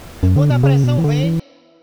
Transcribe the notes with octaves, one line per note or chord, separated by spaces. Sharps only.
F#2
D3
B2
C#3
B2
E3
D3
E3